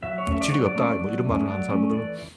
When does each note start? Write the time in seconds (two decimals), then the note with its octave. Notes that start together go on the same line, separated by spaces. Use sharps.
0.03 F#3 E5
0.18 C#5
0.26 A3 C#4
0.31 E5
0.41 D5
0.50 F#3 C#5
0.66 D5
0.74 A3 C#4
0.81 D5
0.97 F#3
1.22 A3 C#4
1.45 F#3 D5
1.69 A3 C#4
1.93 E3 D5